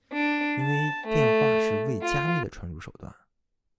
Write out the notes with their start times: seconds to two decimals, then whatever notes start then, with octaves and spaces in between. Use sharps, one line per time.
0.14 D4
0.61 A5
1.08 A3
2.03 F4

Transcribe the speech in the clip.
因为电话是未加密的传输手段，